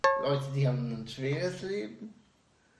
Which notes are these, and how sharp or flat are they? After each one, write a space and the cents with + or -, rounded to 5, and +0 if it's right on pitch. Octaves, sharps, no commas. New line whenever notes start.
C#5 -35 A5 +0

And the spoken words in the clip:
Leute, die haben ein schweres Leben.